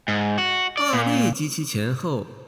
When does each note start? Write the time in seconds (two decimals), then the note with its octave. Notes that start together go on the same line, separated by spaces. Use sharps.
0.08 G#2
0.38 F#4
0.77 D5
0.93 A#2